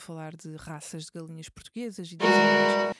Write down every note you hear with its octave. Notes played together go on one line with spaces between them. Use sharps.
B2 E3 G3 G#3 F#4 A#4